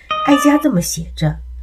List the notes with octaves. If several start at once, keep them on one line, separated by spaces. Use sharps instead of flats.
D#5
D5